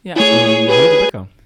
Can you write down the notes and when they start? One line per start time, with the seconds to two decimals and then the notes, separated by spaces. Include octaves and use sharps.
0.16 A3 E4 G#4 C#5
0.69 G4 G#4 B4